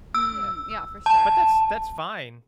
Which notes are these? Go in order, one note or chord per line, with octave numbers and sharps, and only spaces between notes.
E6
A5